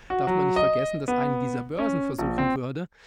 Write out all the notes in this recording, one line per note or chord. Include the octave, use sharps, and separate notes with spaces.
F#4
F#3
D#5
B3
C#4
A#1
C4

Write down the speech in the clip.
darf man nicht vergessen, dass eine dieser Börsen versuchen würde,